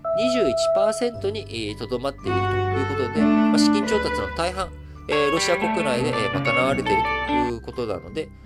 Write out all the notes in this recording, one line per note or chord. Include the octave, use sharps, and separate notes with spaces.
E5
G2 F#4
A4
A3 D4
D4
B4
C#5
G3
A3
A3
B2
D5
C#3
C#5
B1
A4
D5
D4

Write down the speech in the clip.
21%にとどまっているということで、まあ、資金調達の大半、えー、ロシア国内で、えー、賄われているということなので、